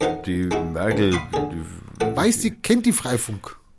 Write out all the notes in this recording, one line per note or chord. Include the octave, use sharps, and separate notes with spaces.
F2 D#3 D#4 A#4 F5 F#5
G#3 D#4 E4 F#4
C#2
F5 B5 C6 D6 D#6
D3 G#4
A2 A4 F#5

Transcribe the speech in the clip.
Die Merkel. Die, weiß die, kennt die Freifunk?